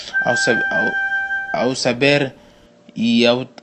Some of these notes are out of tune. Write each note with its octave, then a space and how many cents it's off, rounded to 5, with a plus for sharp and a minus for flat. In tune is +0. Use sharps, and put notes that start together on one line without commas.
G5 +5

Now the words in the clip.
ao, ao, ao saber e ao